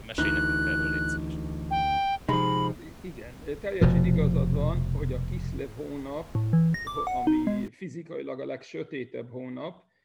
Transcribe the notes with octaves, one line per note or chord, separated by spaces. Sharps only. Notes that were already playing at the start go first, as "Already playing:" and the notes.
D2 E3 D#4 F#6
G5
C3 F3 G#3 D#4 B5
F1 B2 F3
A2
E3
A#6
D6
F#5
D#4
G#3